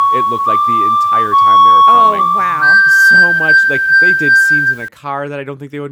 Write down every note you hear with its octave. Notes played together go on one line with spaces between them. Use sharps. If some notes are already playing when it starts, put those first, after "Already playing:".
Already playing: C#6
D6
C#6
D6
G6
G6
G6